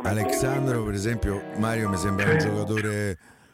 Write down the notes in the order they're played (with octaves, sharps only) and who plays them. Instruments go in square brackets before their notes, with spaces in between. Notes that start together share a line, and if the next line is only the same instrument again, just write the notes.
[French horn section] D#4 F4 [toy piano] G4 E5 F#5
[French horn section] D#3 F#3 E4
[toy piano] A#5 D6
[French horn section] C3 B3 [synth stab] D#3 [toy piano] D4 D#5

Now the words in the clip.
Alessandro, per esempio, Mario mi sembra un giocatore eh,